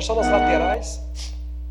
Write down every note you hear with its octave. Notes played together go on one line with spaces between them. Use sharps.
D#3 G#3 B3 D#4 F#5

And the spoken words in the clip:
só nas laterais.